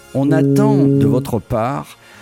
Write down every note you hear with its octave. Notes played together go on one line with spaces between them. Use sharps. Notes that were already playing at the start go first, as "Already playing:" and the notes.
C#3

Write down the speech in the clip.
On attend de votre part